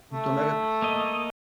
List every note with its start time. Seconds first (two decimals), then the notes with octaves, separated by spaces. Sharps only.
0.13 A3
0.82 A#3 D#5